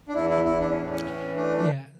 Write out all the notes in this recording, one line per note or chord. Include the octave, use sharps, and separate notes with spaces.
D4
E2 E4
E4
E2 E4
D4
C#4
A2
C#4
E3
A3 D4
D4